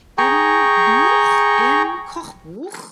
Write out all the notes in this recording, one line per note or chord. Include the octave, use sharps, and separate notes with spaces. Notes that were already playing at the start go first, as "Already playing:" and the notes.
G#4 G5 A#5 C#6